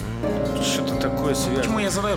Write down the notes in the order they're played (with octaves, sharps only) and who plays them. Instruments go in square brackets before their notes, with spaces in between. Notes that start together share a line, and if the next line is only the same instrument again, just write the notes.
[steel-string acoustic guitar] F2 G#3 [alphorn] C#3 [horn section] G3 A#3 C4 [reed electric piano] D#4 D5